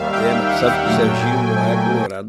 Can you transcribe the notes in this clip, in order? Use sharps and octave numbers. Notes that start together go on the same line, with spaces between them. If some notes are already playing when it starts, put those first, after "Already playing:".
Already playing: D#2 D#3 G3 E5 F5
G5
F#5
A#2 F#3 A3 G5
G#5
G#5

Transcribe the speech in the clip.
É, mas tu Vamos sabe que o Serginho Moá é colorado.